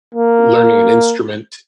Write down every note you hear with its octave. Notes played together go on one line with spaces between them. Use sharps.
A#3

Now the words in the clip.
learning an instrument.